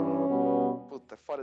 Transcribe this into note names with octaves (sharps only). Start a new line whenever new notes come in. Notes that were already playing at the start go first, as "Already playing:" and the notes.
Already playing: G2 E3 C#4
B2 G3 B3